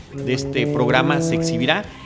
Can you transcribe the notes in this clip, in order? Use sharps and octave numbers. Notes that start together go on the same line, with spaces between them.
C#3
D3
E3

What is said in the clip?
de este programa se exhibirá